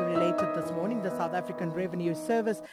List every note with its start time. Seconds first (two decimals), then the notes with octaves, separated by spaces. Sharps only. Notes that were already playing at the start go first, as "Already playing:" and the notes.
Already playing: B3 C#5 D#5 D#6
0.15 D#4 E5 E6
0.38 D#5 D#6
0.63 E3
1.10 B3
1.58 E3
2.05 D#4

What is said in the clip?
related this morning, the South African Revenue Service,